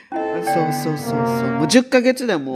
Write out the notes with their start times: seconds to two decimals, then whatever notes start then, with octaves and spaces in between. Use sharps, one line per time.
0.12 C4 C#4 E4 A4 D#5
0.47 D3 B3 C#5 D5 G5
1.03 F#2 C3 A#3
1.37 C#4